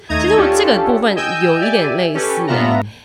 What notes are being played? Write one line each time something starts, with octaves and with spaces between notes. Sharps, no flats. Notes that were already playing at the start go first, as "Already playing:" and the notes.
D#2 A3 D#4 A#5 D#6 G#6
C#4 D4 F4 G4 A4
D#5 G5 G#5 E6 G6
G4 D5 E5 G#5
C#4 G4 A4 B4
B3 D4 F4 E5 F#5 A#5